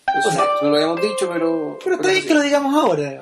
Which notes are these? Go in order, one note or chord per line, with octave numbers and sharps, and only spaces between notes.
G5
D5
C5